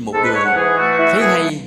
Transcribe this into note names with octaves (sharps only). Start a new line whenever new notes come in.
G#2 A4
B4
G#2 C#5
F#5
E3 G#4
A3 F#4
E4 F#4
B2 G#4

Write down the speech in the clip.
một đường thấy hay